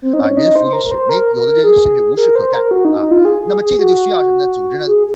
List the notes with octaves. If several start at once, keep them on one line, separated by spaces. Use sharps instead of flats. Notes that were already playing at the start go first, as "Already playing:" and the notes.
C4
D#4
C#4
D#4
C5
A#4
A#4
C5
A#4
A#4
G#4
A#4
C5
A#4
F#4
D#4
D#4
F4
G#4
G#4
G#4
F#4
G#4